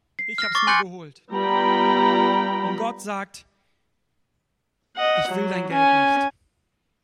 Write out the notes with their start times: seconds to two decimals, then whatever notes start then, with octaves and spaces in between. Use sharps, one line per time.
0.19 C7
0.38 F6 A#6
0.55 C#6 D6 A6
0.67 G#5 C6 F#6 G6 A6 C#7
1.32 G3 B3 F4 G5 A#5 B5
4.97 D#5 F#5
5.28 F#3
5.73 C#4 G#5